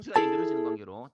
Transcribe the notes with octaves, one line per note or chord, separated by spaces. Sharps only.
E4 G#4 A4 A5